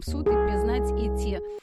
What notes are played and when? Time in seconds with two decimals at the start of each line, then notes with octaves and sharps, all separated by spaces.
0.07 D#2
0.26 C2 G#4